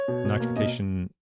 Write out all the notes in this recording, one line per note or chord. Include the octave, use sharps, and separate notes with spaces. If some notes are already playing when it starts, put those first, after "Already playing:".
Already playing: C#5
B2
B2
A#3
B2 D#5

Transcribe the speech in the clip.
nitrification